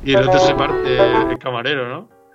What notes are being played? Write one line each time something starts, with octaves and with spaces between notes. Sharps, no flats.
G3
F#3
E4 G4
E4 G4
F#4 A4
F#4 A4
G3 E4 G4
A3 E4 G4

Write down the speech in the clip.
Y el otro se parte el, camarero, ¿no?